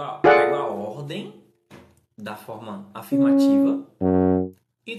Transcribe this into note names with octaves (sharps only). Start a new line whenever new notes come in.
F4 G#4 A4 D5 F#5
C#4
F#2